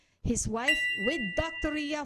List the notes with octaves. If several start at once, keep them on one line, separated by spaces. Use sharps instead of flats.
B6 F7